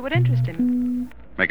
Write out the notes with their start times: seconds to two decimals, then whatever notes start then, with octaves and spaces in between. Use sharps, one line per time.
0.15 B2
0.59 B3